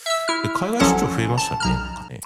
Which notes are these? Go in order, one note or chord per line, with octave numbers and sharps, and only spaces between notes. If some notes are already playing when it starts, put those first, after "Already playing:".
E5 E6
E4 F6
A1 F3 F#3 C#4 A4 F#5
A5
B1 A#5 F6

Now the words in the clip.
で、海外出張増えましたね、なんかね。